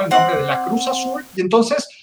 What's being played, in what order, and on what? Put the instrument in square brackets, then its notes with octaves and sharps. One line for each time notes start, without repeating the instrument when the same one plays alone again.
[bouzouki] C4 D5 F#5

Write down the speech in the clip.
El nombre de la Cruz Azul. Y entonces